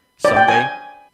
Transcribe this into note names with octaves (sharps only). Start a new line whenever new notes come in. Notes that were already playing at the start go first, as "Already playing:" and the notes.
D5
G5
G#5